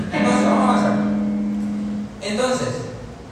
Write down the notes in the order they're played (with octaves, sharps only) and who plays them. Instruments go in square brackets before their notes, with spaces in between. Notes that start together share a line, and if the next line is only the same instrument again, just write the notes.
[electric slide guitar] G#3 B3 D4 D#4